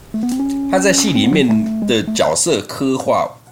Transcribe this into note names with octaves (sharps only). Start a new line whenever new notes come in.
A3
B3
C4
C#4
C4
B3
F#3
A3
G#3
A3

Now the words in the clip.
她在戏里面的角色刻画